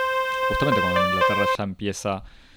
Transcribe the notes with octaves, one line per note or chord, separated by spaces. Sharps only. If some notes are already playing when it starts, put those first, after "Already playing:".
Already playing: C5
C5
D5
C5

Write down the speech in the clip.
justamente cuando en Inglaterra ya empieza,